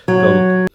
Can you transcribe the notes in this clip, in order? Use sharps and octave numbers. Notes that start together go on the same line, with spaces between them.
F#3